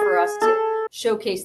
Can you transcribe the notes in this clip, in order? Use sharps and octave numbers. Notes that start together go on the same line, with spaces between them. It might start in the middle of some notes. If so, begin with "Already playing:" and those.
Already playing: G#4
A4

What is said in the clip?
for us to showcase